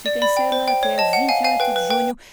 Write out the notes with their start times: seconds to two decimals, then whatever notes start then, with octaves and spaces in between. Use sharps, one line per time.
0.06 D5
0.22 D5 B5
0.37 G5
0.52 C5
0.68 G5
0.83 C#5
0.98 D#5 A5
1.13 F#5
1.29 F5 G#5
1.44 F5 G#5
1.60 B4 G5
1.76 B4
1.90 B4 G5